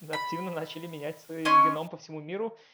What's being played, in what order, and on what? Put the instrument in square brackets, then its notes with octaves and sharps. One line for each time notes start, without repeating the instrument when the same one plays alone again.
[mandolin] B5
C#4 C#5 D#5 C6